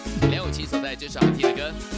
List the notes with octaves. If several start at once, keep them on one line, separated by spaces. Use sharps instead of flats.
G2 C#3 C#4 E4 A4
D2
C#4 D#5
D#3 F#3 A3 D#4 F4
F4 G4 D5 E5 F#5 G#5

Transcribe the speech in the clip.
梁咏琪所在这首好听的歌，